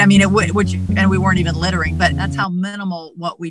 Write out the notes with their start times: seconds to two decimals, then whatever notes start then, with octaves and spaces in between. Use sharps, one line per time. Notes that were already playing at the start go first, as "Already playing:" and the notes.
Already playing: C#3
0.16 F#2 G#3
0.40 F#2 E3
0.64 F#2 F#3
0.89 F#2 G#3
1.13 C#3
1.37 E2
1.61 E2
1.86 E2
2.10 C#3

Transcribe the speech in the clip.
I mean, it which and we weren't even littering, but that's how minimal what we